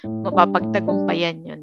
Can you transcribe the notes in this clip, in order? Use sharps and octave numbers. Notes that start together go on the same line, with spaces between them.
A2
G3 D4
A2
G3 D4